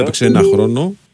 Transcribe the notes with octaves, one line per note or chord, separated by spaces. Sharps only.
G4
B3
F3
G4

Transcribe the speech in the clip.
έπαιξε ένα χρόνο,